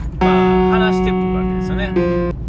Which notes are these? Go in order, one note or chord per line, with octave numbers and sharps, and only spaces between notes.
F#3
F3